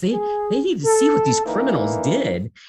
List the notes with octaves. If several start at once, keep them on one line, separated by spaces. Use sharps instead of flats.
G#4
A4
D3 E3 A#3 D#4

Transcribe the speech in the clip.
They they need to see what these criminals did,